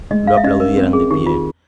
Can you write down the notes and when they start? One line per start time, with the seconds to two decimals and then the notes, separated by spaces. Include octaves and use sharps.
0.11 G#3 D#5
0.27 F5
0.37 E5
0.43 C#4 D#5
0.60 A#4
0.77 C4
0.93 G#4
1.10 D#3 G4
1.26 F4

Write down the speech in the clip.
lo aplaudieran de pie